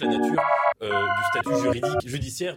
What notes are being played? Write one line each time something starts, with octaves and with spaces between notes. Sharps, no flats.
A#3 D4 F#4 G#5
D5 E5 F5 G#5 B5 C#6
F5 C6 F#6
C#4 B4 D#5
F#4 D5 F5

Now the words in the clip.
la nature euh, du statut juridique, judiciaire